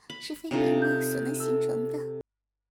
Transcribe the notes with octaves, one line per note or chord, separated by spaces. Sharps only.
B5
C3 D4 D#4 F4 G4 A4 C#5
G6
A4 E6